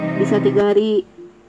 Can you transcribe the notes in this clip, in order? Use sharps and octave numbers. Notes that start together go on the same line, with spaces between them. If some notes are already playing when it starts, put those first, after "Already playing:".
Already playing: C3 E3 G3 D#4